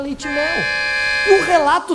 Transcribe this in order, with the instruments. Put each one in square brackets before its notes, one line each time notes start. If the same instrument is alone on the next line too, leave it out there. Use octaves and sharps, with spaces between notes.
[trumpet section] C5 D5 G#5